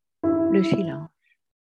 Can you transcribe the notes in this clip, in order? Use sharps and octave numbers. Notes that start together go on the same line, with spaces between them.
E4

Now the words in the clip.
le silence,